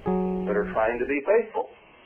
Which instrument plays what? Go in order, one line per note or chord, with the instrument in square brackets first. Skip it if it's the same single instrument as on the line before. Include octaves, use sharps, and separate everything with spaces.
[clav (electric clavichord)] F#3 G#4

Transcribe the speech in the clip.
that are trying to be faithful.